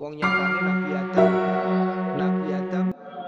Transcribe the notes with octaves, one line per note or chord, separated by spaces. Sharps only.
F#3 D6 F6 C7
F#4 A#4 E5